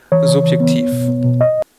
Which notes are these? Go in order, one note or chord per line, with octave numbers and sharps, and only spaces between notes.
E3 C#5
C#3
E3
B3
B3
B2
B3
B2
D#5